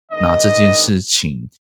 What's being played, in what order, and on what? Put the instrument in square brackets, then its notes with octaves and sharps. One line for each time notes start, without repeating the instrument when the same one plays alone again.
[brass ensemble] G#2 D#3 B3 D4 D#5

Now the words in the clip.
拿这件事情